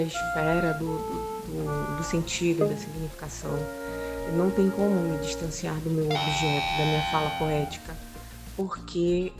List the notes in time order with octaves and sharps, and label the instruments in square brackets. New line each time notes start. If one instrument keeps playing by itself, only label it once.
[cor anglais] F5
A4
D4
[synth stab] G#3
[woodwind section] C#4 A#4
[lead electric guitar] F5 G5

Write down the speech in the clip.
esfera, do, do, do, do sentido, da significação, não tem como me distanciar do meu objeto, da minha fala poética, porque